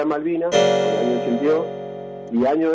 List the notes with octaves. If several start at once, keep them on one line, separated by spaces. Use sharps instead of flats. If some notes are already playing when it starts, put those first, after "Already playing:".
C#3 F#3 A#3 D4